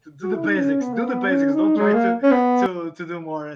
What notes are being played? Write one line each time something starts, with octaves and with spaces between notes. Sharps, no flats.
F#4
E4
D#4
C#4
B3
A#3
B3
C#4
D#4
G#3
A#3
C#4
B3